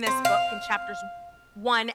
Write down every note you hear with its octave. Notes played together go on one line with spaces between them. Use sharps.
C4
F5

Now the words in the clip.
this book in chapters 1